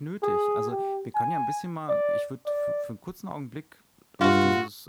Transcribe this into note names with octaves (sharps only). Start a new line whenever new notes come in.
G#4
G4
G#5
D5
D5
G2 F4 F#4